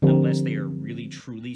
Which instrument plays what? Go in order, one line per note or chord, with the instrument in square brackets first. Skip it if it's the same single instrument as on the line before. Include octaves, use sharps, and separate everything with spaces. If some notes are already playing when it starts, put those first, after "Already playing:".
[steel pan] D3 F3 C4 G4 A#4